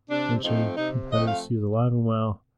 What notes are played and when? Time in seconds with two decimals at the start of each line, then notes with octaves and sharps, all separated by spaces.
0.09 C3 D4
0.43 F3 A3 C4 D#4
0.77 C3 D#4
1.10 F3 A3 C4 D#5
1.27 F5